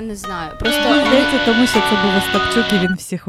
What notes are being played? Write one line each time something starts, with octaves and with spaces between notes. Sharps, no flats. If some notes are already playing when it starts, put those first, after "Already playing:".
D#5
C#4 D4 D5 F#6
F#2 B3 B4 F5 C#6
F#4 A4 D5 D6
D#5